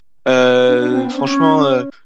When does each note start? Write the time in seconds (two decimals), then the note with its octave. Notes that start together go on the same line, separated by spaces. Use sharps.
0.68 D4
0.80 D4
0.91 C4
1.03 B3
1.15 C#4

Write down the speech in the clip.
Euh, franchement, euh,